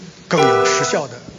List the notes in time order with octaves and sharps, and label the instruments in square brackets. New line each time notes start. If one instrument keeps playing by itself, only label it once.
[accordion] B3 B4 [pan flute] G4 [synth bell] A#4 G5 [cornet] E5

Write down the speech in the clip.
更有实效的。